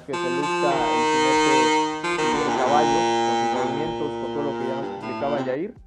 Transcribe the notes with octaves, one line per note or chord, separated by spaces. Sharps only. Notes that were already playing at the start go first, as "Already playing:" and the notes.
F3
F3
D#3
F3
D#3
D3
A#2
C3
A#2
C3
A#2
G2
A2
A#2
C3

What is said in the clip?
que se luzca el jinete y el caballo con sus movimientos, con todo lo que ya nos explicaba Yair.